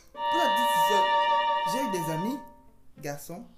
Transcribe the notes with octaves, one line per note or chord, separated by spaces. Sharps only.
D5 A#5